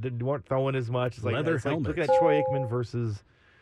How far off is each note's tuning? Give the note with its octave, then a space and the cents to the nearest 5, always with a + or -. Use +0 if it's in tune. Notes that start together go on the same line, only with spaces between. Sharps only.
C5 -10 G#5 +0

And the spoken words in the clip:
They weren't throwing as much. It's like, Leather it's like looking at Troy Aikman versus